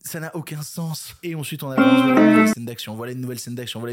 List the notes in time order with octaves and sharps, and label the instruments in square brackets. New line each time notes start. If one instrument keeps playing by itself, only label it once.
[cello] C4 [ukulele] C#4
[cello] A3 [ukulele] D#4